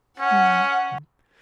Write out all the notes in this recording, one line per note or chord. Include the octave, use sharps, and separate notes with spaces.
C#4 F#5